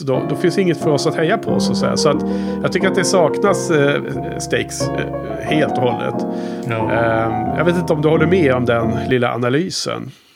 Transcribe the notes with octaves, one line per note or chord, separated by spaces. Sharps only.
C#3 F3 G#3 C#4 E4 D5
C#3 F3 G#3 C#4 E4
D#2 D#3 G3 A#3 C5
B4
B4
A#4
D#2 D#3 G3 A#3 A#4
B4
B4
B4
C2 C3 F3 A#3 C5
C5
A#4
A#4
C2 C3 F3 A#3 C5
C#2 C#3 E3
C#2 C#3 E3 C#5
D5
C#5
E5
A#2 F#3 A3 C4 D#4 F5
F#5
G#5
A#2 F#3 A3 C4 D#4
E2 C3 E3 G#3 A5
G#5
G5
F#5
E2 C3 E3 G#3 F5
F#2 C#3 F3 A3
F#2 C#3 F3 A3 E5